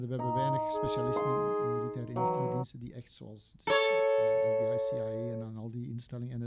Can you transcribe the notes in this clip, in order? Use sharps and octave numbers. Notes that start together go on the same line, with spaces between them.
A2 D#4
G#4
C6
E3 F#3
A4 C#5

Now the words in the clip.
We hebben weinig specialisten in, militaire inlichtingendiensten die echt zoals de, uh, FBI, CIA en aan al die instellingen,